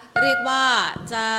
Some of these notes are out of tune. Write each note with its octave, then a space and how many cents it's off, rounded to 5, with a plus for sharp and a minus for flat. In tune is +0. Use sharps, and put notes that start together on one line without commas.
F5 +40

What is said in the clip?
เรียกว่าจะ